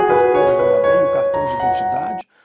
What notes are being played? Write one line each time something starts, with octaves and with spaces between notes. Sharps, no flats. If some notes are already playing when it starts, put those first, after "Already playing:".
Already playing: F#4 G#4
B4
C#5
B4
C#5
A#5
F#5